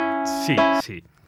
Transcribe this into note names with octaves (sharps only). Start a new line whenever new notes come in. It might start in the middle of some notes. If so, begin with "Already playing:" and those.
Already playing: C#4 E4
C#4 E4